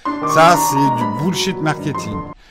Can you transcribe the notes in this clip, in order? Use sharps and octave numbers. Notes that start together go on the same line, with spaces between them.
D4 C6
D#3 D6
C#6
D4
D4 A#5
D4
A#5
G#3
G2 B5
G2
F#3
F#3
D#3
G2
F2 C6
D3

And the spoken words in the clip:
Ça, c'est du bullshit marketing.